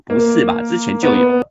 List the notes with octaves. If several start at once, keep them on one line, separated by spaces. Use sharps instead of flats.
A#3
B3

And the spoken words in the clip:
不是吧？之前就有了。